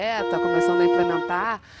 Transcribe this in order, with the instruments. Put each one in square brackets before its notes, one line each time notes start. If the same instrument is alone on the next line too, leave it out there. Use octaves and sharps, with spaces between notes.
[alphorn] F4 [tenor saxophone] A#4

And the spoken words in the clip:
está começando a implementar,